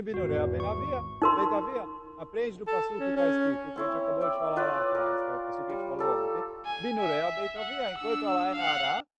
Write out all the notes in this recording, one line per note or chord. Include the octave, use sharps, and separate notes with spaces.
G#1 E2 F#4
C#6
D#4 A#4 C6
A4
C#4
C#4
C4 E4 C#5
D5 E5 G5
F4 B4 C#5 D5
A#4
G3
G4 A4 A#5
G#5
E5
F#5
D4 E6
F5 F#5